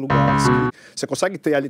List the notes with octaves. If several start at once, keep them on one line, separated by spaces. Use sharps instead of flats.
C#2
C#2
B2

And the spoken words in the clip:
lugares que você consegue ter ali.